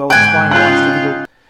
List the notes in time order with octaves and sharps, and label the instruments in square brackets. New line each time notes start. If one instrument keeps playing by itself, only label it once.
[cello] G#2 D3 [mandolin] G5 G#5 [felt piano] F#6
[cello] C#3 D#4 [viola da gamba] F4 [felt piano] F#6 G6